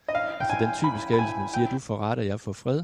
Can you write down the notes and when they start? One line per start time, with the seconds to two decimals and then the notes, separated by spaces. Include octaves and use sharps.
0.08 D#5
0.15 F5
0.40 G5
0.50 G#5
0.84 B5
1.13 B5
1.19 G#5
1.54 G5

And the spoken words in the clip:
Altså den typiske, hvis man siger, du får ret, og jeg får fred.